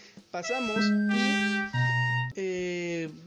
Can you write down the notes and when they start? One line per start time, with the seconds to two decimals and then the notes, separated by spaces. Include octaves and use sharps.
0.44 E5
0.76 G#3 G6
1.10 G4
1.74 B2 A#5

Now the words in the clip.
pasamos y eh,